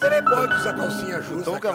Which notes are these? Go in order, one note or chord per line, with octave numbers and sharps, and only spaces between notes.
D3 G#3 F#6
E6
F#6
D3 G#3